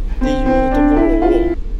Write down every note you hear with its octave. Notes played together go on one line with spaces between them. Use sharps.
C4
C4
D4
E4
F4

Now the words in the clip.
ていうところを、